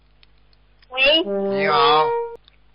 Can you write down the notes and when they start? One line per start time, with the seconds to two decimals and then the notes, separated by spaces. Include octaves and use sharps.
1.25 G3
1.69 A#4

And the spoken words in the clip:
喂，你好，